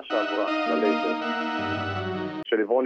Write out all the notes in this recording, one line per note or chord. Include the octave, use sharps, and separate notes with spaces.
D#4 E5 F#5
D#4
D#4 D#5 F5
A#3
D#4 D#5 F5
A#3
A#3 E5 F#5
D#4
G2
G2
F#3
D#3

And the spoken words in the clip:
שעברה ללייקרס? כשליברון